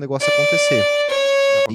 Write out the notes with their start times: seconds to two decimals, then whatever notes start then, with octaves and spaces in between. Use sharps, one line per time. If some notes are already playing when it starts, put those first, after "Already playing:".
0.21 D5
1.09 C#5